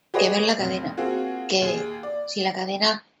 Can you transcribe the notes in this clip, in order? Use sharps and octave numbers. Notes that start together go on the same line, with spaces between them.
G4 G#4 B4 C#5 D#5
F1 F2
A#3 C4 F4 F#4 G#4
D#2 G#4
D5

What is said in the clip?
que ver la cadena. Que si la cadena